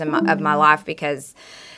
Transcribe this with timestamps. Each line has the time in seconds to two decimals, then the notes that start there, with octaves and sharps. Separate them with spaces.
0.08 D#4
0.14 E4
0.21 G3